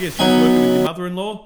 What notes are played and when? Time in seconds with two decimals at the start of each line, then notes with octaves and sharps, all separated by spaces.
0.19 F#3 B3 D#4 G#5